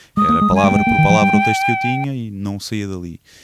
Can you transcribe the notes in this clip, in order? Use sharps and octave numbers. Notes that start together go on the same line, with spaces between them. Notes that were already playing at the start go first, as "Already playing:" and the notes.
G#3 D#6
A#3
G#3
G3
G#5
G#3 G5
A#3
G#3
A#3
D#3
F3
G3
G#3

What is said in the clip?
Era palavra por palavra o texto que eu tinha e não saía dali.